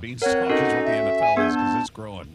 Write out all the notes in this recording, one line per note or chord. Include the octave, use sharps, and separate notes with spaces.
C4 A#4 C#5 F#5
C#4 D#4 F#4 A4
E5
G#5
B3 D4 G#4 G6
A5